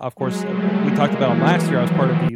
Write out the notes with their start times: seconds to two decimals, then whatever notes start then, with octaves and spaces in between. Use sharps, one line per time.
0.17 F#3 G#3
0.50 G3 A3
0.83 G#3 A#3
1.15 E3 F#3
1.49 E3 F#3
1.81 D#3 F3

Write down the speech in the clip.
of course, we talked about them last year. I was part of the